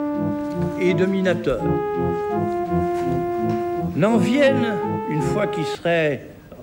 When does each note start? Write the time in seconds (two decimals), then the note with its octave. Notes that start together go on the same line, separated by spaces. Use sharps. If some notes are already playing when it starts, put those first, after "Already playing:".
Already playing: D4
0.16 G#2 E3
0.52 F2 D3 F3
0.88 G#2 F3 E4
1.23 A2 F3
1.60 E2 D3 F3 G#4
1.95 F2 C3 F3
2.31 G#2 E3 F4
2.67 F2 E3 F4
3.03 E2 C3 E3
3.39 A2 E3
3.75 F2 E3
4.10 A2 F3 B3
4.46 A2 E3 G#4
4.82 G#2 E3 A4
5.18 D2 C3 F3 G#4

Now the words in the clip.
et dominateur. N'en viennent, une fois qu'ils seraient